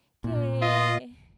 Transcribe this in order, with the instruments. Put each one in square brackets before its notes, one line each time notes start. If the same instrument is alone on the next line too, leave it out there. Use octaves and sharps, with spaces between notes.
[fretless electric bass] A#2
[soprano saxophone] F4 [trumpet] D#5